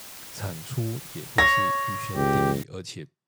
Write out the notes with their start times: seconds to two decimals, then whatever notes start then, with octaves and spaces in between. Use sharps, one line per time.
1.38 C#5 A#6
2.15 C#2 G4